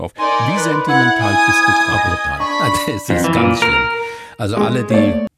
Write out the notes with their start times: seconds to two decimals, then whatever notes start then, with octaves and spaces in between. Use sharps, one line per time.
0.19 D#4 A#4 D5 G#5 C6
0.57 B4
0.89 E4 F#5 G#6
1.21 G#5 D#6
1.98 D#5
2.40 D4 B5 C#6
3.10 F2
3.24 E3
3.37 A#2
3.62 A#4
4.56 G#3
4.90 A3 A#3 C#5 D5